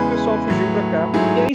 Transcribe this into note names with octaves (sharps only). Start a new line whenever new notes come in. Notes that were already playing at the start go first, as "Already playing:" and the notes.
Already playing: E2 C#3 E3 G#3 G#4 B4
A2 F#3 A3
G#2 F#3 A3 E4 G#4